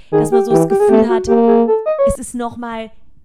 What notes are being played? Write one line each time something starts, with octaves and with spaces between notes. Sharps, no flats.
D#3 G#4
G4
E3 G4
G4
G#4
A3 G4
F#4
A#3 G4
G#4
A4
D#5
C#5